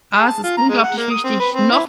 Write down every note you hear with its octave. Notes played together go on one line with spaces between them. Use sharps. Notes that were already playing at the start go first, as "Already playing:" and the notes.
G#4
A5
F4
A#5
G#3
F#5
A#3
D#6
C4
B4
C4
E4